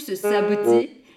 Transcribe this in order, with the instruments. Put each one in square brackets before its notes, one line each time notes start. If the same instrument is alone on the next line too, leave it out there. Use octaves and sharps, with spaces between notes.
[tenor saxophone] G#3
[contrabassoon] A#2